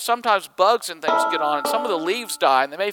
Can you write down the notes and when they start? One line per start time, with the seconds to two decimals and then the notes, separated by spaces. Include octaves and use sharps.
1.08 E4 A5 E6 F6
1.65 D4